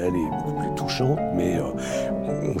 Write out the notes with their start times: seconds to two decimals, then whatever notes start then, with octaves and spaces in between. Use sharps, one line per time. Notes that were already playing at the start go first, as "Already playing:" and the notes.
0.06 D#2 B5
0.14 A#5
0.23 D#2 A5
0.31 F#5 G#5
0.44 D3
0.56 F#5 G#5
0.62 F#3
0.80 C#3 F5 G5
0.99 A3 E5 F#5
1.17 A3 D#5 F5
1.36 E3 D5 E5
1.54 C2 D5 E5
1.73 G3
1.91 C4 C#5 D#5
2.10 G3
2.27 D3 D5 E5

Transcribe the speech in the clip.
elle, est beaucoup plus touchante, mais euh, on